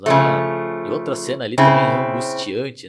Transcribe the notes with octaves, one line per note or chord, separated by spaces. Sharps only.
C#3 F3 A3
C#3 C4 E4